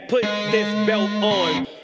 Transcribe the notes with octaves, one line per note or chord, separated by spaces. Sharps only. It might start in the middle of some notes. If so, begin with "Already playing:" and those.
G#3
F2 B5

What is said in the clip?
put this belt on